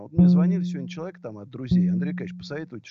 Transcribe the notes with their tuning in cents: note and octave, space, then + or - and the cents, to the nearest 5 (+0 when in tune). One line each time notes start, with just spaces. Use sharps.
F3 +30
F3 +45